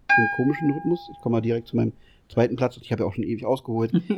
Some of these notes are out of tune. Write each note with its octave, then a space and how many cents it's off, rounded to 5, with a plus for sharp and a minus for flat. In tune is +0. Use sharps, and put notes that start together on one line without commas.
G#5 -45